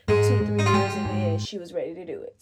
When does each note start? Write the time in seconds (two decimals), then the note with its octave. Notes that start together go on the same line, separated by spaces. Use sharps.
0.08 G#2 G#3
0.41 G#2
0.59 D#4
0.66 F4
0.74 G#3 G4
1.05 G#2